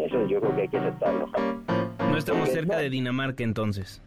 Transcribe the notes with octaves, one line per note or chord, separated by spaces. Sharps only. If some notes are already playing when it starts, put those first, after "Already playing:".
D#3 G3 C4
C3 D#3 F#3
C3 D#3 F#3
G3 A#3 C#4
G3 A#3 C#4
A2 F3 A#3 C#4
A2 F3 A#3 C#4
A3 C4 D#4 F#4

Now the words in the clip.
Eso yo creo que hay que aceptarlo. No estamos cerca de Dinamarca entonces.